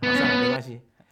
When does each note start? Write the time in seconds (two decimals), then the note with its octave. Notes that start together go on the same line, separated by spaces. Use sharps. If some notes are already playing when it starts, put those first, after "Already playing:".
0.03 B3
0.16 C#4
0.24 B3